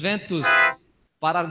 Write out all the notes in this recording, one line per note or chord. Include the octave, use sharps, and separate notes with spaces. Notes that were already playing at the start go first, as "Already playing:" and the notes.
C4 F4 G#4 B4 E5